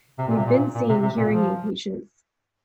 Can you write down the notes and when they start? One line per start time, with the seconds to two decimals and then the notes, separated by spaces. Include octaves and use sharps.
0.18 C3
0.28 A#2
0.36 C3
0.46 A#2
0.74 A#2
0.89 C3
1.02 C3
1.17 A#2
1.32 F3